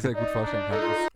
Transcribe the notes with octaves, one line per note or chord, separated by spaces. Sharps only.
D#4 D5
D4
D#4 A4
F4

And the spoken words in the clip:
sehr gut vorstellen kann, ist